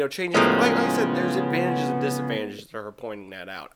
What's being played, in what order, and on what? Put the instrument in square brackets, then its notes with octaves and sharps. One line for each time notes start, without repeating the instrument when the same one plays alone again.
[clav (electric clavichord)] A2 A#4 [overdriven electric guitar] C#3 C#4 [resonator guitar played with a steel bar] F3 G3 G#3 [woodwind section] B3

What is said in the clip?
know changing like, like I said, there's advantages and disadvantages to her pointing that out.